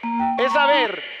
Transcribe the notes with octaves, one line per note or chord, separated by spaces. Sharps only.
A#3
G5
C#6
A#5
D#4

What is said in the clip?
es saber